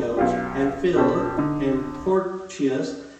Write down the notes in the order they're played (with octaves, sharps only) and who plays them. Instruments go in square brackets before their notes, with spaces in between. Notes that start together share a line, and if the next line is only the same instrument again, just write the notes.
[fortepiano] B1 F4 G4
B2 G4 C5 A5
D3 D#4